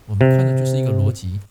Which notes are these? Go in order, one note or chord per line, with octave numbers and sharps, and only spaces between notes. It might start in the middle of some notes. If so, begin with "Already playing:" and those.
C3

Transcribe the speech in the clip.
我们看的就是一个逻辑。